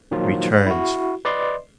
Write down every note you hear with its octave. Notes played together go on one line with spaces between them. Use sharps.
A#1 D#3 F3 F#3 A#3 F4
E4 F#4
B4 D5 D#5 C6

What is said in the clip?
returns.